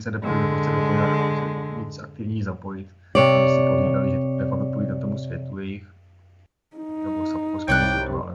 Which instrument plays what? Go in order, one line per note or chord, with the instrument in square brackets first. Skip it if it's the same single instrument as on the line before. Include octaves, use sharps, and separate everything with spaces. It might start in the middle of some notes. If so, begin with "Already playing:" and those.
[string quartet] D3 G#3
[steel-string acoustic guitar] C3 C#5 D5
[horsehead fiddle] D#4
[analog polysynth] C2 C3 G3 [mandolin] C#5 D5 F#6 [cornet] G5